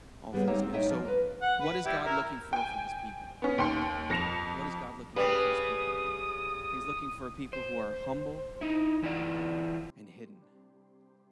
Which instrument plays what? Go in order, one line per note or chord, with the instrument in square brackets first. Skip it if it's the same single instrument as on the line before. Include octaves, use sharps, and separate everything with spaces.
[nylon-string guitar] D3 G3 B3 C#4 G#4
G3 A#3 C4 D#4 C#5 E5
C4
A2 D#4 C#5 D#5 E5 G5
F3 A#3
A#4 B4
[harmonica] F#5
B4
G3 E4 G4
E4 A#4
[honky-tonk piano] G5 G#5
B3 C#4
D#2 G5 C6 C#7
F2 A#6 C#7 E7 F7
[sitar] C#3 G3 [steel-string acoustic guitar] B4 [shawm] D#6
[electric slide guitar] C5
D#4 E4
E3 E4 F4 D5